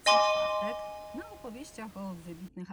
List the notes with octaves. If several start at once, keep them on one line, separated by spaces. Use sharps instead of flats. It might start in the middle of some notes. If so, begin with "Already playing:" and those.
D#5 G#5 C6 D6